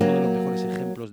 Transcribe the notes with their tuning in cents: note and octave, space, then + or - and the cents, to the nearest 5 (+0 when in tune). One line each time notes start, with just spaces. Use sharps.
F#3 +0 A#3 +5 G4 +0